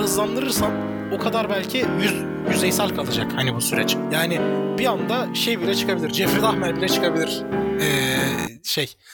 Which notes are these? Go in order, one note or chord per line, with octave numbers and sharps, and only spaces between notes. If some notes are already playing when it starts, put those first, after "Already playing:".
Already playing: C2 C3 D#3
G#2 E3 G#3 C4 D#4
G#2 D#3 F#3 A3
D#2 D#3 G3 C4 F4
G2 D3 F#3 A#3 D#4
C#3 F3 A#3 D4
D3 F#3 A#3 C#4 E4
D3 G3 B3 D#4
C#3 F3 A#3
A#2 G3 A#3 D4
C#2 C#3 E3 G3
E3 G#3 C4 E4 G4
D2 C3 E3 G3
E2 C#3 F3 A#3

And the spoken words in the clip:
hızlandırırsan o kadar belki yüz, yüzeysel kalacak hani bu süreç. Yani bir anda şey bile çıkabilir. Jeffrey Dahmer bile çıkabilir. Ee, şey